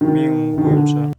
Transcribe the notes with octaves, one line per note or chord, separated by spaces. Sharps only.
D#3
D#3
D3